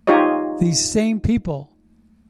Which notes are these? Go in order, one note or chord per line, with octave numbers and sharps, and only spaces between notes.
D#4 F4 G4 C#5 D#5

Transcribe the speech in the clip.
these same people,